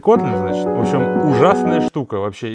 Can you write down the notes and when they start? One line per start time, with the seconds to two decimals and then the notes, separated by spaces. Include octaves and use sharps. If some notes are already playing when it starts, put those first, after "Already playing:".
0.16 F#3
0.32 B4
0.49 D4
0.66 G#4
0.82 F#3
0.99 B4
1.16 F#3
1.32 G#4
1.49 B3
1.65 D#4